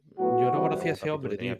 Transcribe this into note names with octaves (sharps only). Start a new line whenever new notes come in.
A2 F#3 B3 F#4
E3 G3 C4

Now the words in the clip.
Yo no conocía a ese hombre, tío.